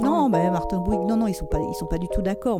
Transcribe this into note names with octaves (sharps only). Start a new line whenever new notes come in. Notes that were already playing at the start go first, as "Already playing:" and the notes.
Already playing: E4 G4 B4 E5 G#5
E4 A4 D5 F5 A#5
F4 G#4 B4 D#5 G#5
G#4 B4 D5 F#5 A#5
G4 C5 D#5